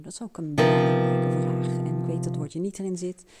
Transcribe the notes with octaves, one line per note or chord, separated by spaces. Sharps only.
C3 F3 B3 D#4 A#4